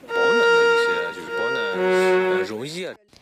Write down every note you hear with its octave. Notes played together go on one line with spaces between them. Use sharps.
A#4
A#4
F#3